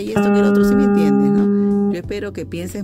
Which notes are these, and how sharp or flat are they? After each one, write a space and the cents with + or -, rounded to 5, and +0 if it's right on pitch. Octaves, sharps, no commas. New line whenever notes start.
G#3 -45